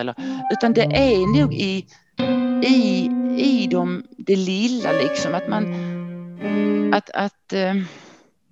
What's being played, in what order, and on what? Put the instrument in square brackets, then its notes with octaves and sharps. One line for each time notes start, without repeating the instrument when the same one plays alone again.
[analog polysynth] C4
G5
D5
D3
C#2
C6
D3
A#1
[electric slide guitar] B3 C4 C5
[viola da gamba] C#4 C#5 D5
F3
G#3 D4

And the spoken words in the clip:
Eller, utan det är nog i, i, i de, det lilla liksom att man, att, att eh,